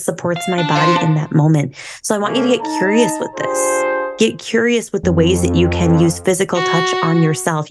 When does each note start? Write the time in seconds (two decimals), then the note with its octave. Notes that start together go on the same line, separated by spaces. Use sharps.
0.36 F5
0.58 D4
0.75 F4 C5
2.23 C3 A3 A#3 C#4
2.62 D#4 A5 A#5
3.35 D4 F4 G4 G#4 C5
5.03 F2
6.55 F#4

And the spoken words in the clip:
supports my body in that moment. So I want you to get curious with this. Get curious with the ways that you can use physical touch on yourself.